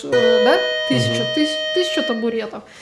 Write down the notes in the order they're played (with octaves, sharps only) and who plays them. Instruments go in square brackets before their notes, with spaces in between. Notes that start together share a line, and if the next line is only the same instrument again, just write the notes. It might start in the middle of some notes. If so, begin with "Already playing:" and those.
[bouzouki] B4 [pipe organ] D#5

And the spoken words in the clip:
да? Тысячу, угу. тысяч, тысячу табуретов.